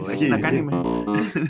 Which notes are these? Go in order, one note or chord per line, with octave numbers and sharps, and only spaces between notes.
G2
D1
G1
F2
A#1
G#2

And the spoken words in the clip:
Ισχύει, Έχει να κάνει με.